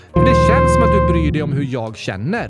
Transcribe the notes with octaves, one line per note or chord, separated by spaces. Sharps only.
D2 A#2 D#3 F3 C5